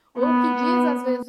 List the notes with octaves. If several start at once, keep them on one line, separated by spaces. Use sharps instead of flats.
B3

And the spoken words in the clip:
ou que diz às vezes,